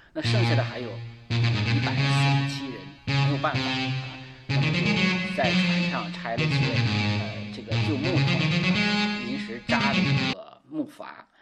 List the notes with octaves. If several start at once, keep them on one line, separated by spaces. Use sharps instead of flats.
A#2
A#2
A#2
G#2
A#2
C3
C#3
C#3
C3
C#3
D#3
F3
G#3
F#3
F3
F#3
F3
D#3
C#3
C3
A#2
G#2
A#2
G#2
C3
C#3
F3
D#3
F3
F#3
G#3
A#3
G#3
F#3
C#3
C3